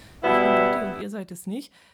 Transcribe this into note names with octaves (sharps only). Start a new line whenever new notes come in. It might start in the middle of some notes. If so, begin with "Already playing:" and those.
B2 G3 B3 E4